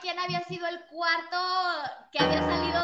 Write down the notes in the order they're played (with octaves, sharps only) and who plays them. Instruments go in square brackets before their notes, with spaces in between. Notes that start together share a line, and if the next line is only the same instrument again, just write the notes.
[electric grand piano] E2 D#3 F#3 [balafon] D4 B4 G5 [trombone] D#4